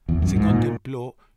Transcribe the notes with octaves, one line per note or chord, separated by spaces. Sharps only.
E2
F#2
G#2
A#2